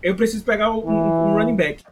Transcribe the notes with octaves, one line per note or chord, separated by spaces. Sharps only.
E3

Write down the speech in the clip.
Eu preciso pegar um, um running back.